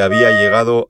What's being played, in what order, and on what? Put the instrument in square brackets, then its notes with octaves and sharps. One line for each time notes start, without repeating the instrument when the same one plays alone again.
[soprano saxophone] D#5